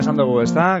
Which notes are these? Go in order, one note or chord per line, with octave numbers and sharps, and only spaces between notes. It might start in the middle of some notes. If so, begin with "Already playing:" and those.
C#3 A3 C4
F3 A#3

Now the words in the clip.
esan dugu, ez da?